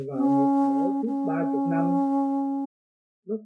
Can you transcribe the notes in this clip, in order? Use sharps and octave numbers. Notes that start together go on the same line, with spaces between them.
C#4
C#4